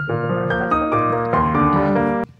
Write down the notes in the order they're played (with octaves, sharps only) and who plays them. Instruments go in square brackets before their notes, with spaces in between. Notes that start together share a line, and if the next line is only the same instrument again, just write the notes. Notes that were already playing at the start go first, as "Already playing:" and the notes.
Already playing: [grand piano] F6
A#2
F3
A#3 G6
D#4 D#6
A#2 D6
A#3
D#2 C6
D3 D6
G3
A#3